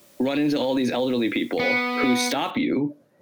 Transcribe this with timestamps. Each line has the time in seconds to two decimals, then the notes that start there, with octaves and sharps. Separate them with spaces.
1.59 B3